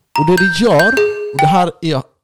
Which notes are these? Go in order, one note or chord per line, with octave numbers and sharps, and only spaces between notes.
A#5
G6
G6
G#4
G5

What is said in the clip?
Och det det gör, och det här är,